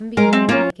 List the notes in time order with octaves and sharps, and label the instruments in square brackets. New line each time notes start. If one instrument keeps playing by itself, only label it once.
[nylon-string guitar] G#3 [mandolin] A#4
[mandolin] C4
[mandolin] A#3 [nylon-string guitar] C#4 F4